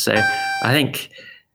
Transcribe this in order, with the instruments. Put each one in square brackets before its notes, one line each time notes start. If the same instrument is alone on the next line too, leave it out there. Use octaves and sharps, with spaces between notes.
[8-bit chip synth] G5 [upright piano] G6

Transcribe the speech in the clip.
So I think